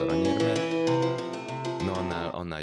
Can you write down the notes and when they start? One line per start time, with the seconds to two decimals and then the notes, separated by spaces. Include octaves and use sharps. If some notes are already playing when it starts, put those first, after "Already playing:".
Already playing: E3
0.09 C#4
0.25 C#4
0.40 E3
0.56 E3
0.71 E4
0.87 C3
1.02 F3
1.18 C3
1.33 A3
1.48 C3
1.65 F3
1.80 F3
1.95 C3
2.11 D3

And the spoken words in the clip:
aranyérmet, na annál, annál